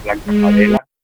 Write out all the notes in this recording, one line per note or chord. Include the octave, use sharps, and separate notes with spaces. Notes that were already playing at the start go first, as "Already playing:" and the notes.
G#3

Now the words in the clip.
Blanca Favela,